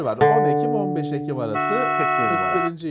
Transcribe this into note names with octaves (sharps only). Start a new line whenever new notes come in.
D3
F#4 E5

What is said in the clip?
var. 10 Ekim 15 Ekim arası 41 numara. 41.